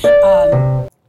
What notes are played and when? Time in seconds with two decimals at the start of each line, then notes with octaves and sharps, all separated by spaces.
0.04 D5
0.52 C3